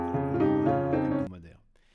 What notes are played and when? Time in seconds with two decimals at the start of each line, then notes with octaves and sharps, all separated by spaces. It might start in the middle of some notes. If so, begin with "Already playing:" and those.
Already playing: F2 F4 G#4
0.14 C#3
0.34 F4
0.40 F2 D#4 G4
0.66 C#3 C#4 F4
0.93 F2 C4 D#4
1.11 C#4